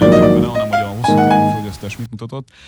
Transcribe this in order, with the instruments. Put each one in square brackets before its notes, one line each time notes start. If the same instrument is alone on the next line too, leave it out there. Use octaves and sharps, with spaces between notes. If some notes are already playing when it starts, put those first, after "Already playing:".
[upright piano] A#1 G#2 D#3 F#3 A#3 [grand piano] D5
[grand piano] D#5
D5
D#5
F5
[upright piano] G#2 D#3 A#3 D#4 [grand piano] G#5
[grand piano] F#5
G#5